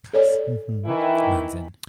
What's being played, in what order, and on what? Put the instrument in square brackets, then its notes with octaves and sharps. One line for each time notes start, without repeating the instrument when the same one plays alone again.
[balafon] A4 C#5 D5
[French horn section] D#3 E3 E4